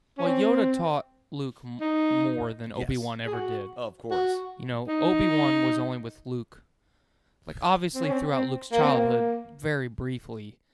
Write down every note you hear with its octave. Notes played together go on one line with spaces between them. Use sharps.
C#4
C4
D#4
G#4
F#4
F#4
D#4
C4
C#4
C4
C4
A#3
C4
A#3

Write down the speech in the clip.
Well, Yoda taught Luke m- more than Yes. Obi Wan ever did. Oh, of course. You know, Obi Wan was only with Luke, like obviously throughout Luke's childhood, very briefly,